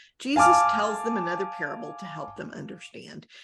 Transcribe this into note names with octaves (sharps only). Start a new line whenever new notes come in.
F5 G#5 A5 D6 F6